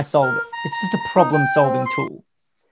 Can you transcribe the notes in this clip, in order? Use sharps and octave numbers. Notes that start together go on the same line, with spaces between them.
A#4
A#5
A#5
A#5
D#4
G5
C4
C6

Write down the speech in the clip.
solve it? It's just a problem-solving tool.